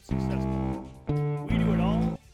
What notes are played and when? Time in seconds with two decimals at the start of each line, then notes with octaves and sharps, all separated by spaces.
0.11 C2
1.09 D3
1.50 A1